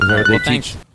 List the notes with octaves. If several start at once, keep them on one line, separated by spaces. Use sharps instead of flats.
F6
F#6
A6
F#6
B6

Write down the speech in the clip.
Is that right, they well, thanks. teach?